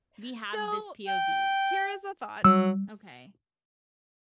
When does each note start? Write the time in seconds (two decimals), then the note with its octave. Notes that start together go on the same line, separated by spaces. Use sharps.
1.07 G5
2.44 F#3 G3 E6